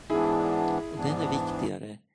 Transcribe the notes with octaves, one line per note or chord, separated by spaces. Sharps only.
G#2 E3 B3 D4 E4 G#4
G#2 E3 B3 D4